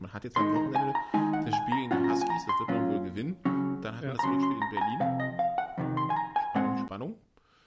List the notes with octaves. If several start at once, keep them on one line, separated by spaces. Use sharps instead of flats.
D#3 G#3 D#4 C6
A#5
G#5
A#5
D#3 G#3 D#4 G#5
F#5
G#5
A#5
A#2 F#3 C#4 F4 F#5
A#5
G#5
G#5
A#5
C6
A#2 F#3 C#4 F4
C#3 F#3 C#4
A#5
C#3 F#3 C#4 C6
C6
A#5
A#5
G#5
F2 C3 F5
D#5
F5
F#5
F2 C3 D#3
C6
G#5
A#5
G#5
A#2 G#3 C4 F#5